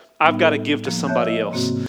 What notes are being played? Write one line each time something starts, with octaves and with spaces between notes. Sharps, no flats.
A2 G3 B3 D#4
A4
F3 A#3
C#5 E5 A5 F#6 G6
D#5 E6
G#2 C3 A#3 C4 F#4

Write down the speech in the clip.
I've got to give to somebody else.